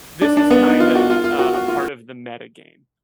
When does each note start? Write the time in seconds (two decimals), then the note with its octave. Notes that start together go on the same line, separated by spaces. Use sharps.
0.22 D4
0.37 D4
0.50 B3
0.66 D#4
0.80 F4
0.95 F#4
1.10 F4
1.24 F4
1.39 F#4
1.54 F#4
1.68 F4